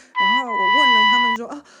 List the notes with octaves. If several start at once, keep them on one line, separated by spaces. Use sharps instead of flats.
B5
B5